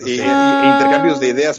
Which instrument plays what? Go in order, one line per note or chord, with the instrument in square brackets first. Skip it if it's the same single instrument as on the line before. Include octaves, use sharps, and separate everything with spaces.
[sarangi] C#4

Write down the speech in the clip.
e, e, intercambios de ideas